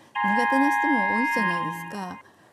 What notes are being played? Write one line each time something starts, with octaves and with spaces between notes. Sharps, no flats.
G#5 A#5 C6